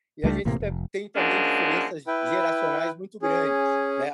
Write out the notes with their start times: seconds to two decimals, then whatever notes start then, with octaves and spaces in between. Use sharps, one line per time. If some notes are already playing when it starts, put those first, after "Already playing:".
0.24 C#2 G3 A3 D4
0.45 A1 A2 C3 A#3
0.60 F1
1.16 F3 F#3 G#3 A#3 C#4 D4
2.07 E4 B4 G5
3.22 C#4 G#4